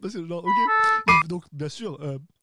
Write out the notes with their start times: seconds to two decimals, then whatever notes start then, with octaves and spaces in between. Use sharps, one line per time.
0.46 B5
0.68 A4
1.08 B5 D6 C7 D#7